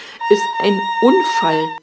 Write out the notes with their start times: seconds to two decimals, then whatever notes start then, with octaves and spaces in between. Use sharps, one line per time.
0.21 A#5
0.57 A#5